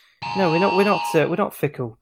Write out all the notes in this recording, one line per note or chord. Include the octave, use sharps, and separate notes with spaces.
G#5 A#5